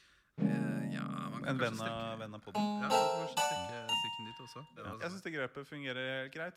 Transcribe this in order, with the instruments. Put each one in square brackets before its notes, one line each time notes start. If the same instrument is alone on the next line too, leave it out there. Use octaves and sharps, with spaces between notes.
[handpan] C#3 E3 G3 G#3 A#3 C#4
[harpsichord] G#3
C4 A4 A#4 E5
D5 F#5 A5 B5 D6
A#5